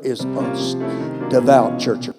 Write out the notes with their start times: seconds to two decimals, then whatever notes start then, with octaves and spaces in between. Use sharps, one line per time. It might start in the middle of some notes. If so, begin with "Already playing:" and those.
0.19 C3 G3
0.40 A#3 C#4 F4
0.59 C3 F3
0.80 A3 C#4 E4
1.00 D#3
1.20 F#3 A#3 D4 F4
1.40 B2 E3
1.61 G#3 C#4 F4
1.81 A#2